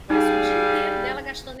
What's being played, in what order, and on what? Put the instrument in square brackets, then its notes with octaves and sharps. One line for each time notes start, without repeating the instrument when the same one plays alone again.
[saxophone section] G3 [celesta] D#4 [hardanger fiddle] G#4 F5